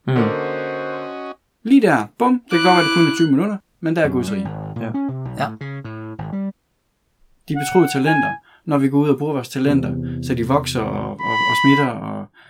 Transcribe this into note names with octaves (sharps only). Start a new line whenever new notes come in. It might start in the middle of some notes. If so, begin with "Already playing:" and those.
D3 A#3 C#4 F#4 C5 D#5
E4 D6 F#6
F#2
G3
G#1
A#2
C#4
C3
B1
A2
C#3
A2
G#1
G3
F#5
G#5
E2 C3
B5